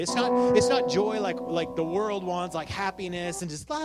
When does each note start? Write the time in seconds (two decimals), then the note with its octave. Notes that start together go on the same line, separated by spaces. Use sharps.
0.07 B2 F#3 C4 E4
3.25 G4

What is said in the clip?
It's not it's not joy like like the world wants, like happiness and just la